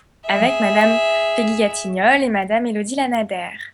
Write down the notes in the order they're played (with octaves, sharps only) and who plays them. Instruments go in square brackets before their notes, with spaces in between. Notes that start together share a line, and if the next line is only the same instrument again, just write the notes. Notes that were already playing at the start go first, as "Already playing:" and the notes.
[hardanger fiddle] G#4 E5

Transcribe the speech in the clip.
avec Madame Peggy Gatignol et Madame Elodie Lanader.